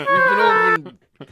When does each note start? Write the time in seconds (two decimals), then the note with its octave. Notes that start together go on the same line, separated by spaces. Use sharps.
0.07 C#5
0.17 C5
0.29 B4
0.39 A#4
0.50 A4